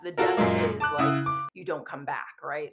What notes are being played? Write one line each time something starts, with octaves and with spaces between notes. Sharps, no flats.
F4 F#4 A4 A#4
F#2 A#2 F#3 G#3 A#3
A5 D6 F#6
C#3 E4 F#5 D#6
D6